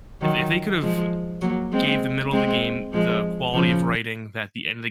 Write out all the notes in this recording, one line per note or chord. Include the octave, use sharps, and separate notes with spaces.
D#3 F#3
F3 G#3
F#3 A#3
G#3 C4
G#3 C4
F3 G#3
C#3 F3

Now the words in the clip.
if if they could have gave the middle of the game the quality of writing that the end of the